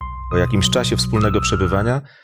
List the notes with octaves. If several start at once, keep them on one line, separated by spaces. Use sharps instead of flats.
B1 C6
B2 D#6
F#3
B1
D#6
B1 E6
E6
B2 F6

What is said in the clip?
po jakimś czasie wspólnego przebywania,